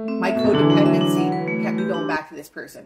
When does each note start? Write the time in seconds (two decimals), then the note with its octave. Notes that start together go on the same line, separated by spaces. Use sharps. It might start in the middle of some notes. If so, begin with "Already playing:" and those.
Already playing: A3
0.08 C4
0.24 E5
0.35 B2
0.39 A4
0.44 C3
0.53 D3 D4
0.61 E3
0.70 F#3 D4
0.85 F#3 E5
1.01 D4
1.17 F#5
1.32 B4
1.48 A3
1.63 B4
1.78 G4
1.94 D4